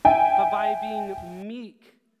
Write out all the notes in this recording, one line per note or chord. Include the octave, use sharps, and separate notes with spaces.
E5 G5 G#5